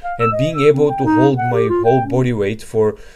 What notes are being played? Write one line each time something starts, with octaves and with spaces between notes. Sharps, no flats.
F5
E6
D#5
E6
C4
G5
D#4
F#5
G4
F4
G5
C#4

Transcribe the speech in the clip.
And being able to hold my whole body weight for